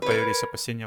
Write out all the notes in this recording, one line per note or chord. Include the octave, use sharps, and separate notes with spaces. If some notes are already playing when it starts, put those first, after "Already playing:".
A#4 B4 C#5